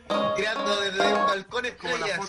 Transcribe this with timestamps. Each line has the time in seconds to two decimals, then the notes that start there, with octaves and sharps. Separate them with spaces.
0.10 G#3 C#4 D#5
0.56 G#3 C#4
1.00 G#3 C#4 F5
1.15 C#5